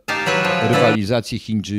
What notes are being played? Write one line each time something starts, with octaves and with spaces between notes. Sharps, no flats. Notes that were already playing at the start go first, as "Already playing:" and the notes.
D#4 G4 F5 G#5 A5
F#3 E4 B4 C#5
F3
D3 E3 E4 A4 B4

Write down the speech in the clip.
rywalizacji Chiń,